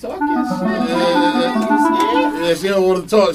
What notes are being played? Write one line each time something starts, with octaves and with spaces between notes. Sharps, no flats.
D4
B3
F#3
A3
B3
E4
D4
B3
A3
D4
E4
E4
D4